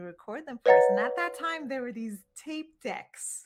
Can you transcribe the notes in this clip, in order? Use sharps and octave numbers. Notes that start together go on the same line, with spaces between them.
B4 C#5 D#5 F#5 A#5 A6